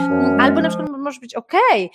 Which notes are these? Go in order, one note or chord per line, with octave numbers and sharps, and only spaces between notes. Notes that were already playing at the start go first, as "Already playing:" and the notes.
Already playing: F3 C#4
F#2
G#3
F3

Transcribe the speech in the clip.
mm, albo na przykład może być, ok,